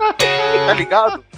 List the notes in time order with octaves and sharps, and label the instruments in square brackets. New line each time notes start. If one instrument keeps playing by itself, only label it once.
[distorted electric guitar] C#3 [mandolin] F#4 G#4 [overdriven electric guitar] C#5